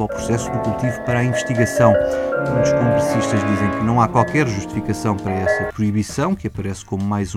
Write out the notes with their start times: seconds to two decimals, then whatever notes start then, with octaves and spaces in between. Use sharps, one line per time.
0.09 D2 C3 F3 A3 B4 C#5
0.46 E5 F#5
0.83 D#2 C#3 E3 A3 C4 D#5 F5
1.05 E5
1.08 D#5 F5
1.33 D#5 F5
1.57 E2 B2 G#3 C#4 E4 D#5 F5
1.76 D5 E5
1.94 C5
2.13 C5
2.32 C#2 C#3 F3 A#3 D4 B4 C#5
2.56 C5 D5
2.81 D5 E5
3.05 A2 E3 G#3 C#4 E5 F#5
3.31 D#5 F5
3.55 D#5 F5
3.80 F#1 F2 D3 F3
4.16 D#5 F5
4.54 G#2 F3 A#3 D#4
5.28 G#2 D#3 G#3 E5 F#5
5.46 D#5 F5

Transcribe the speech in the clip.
ao processo do cultivo para a investigação. Muitos congressistas dizem que não há qualquer justificação para essa proibição, que aparece como mais